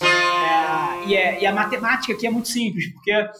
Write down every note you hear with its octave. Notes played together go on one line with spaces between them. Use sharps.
F3 F4 D#5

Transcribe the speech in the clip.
É, e, é, e, a matemática aqui é muito simples, porque